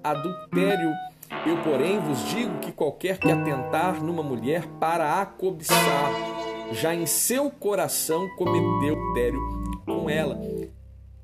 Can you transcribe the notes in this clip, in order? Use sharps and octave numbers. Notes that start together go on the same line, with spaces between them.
D#5
F3 C#4
F#5
D2 A2
D#3 B4 E7
E3 A3 B4
B5
A1 F3 G3 D4 B5 C#6
E3 G3 A3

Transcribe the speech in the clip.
adultério. Eu, porém, vos digo que qualquer que atentar numa mulher para a cobiçar, já em seu coração cometeu adultério com ela.